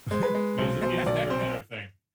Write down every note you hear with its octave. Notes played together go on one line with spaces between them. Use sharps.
G#3 C5
B4
G#3
B1 C5
B2 C5
B1 D5
C4 C5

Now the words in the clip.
I mean, is, is there a better thing?